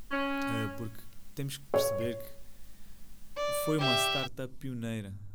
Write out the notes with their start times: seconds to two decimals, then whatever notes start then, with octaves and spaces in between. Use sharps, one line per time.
0.12 C#4
1.74 C#5
3.36 D5
3.79 G4 E5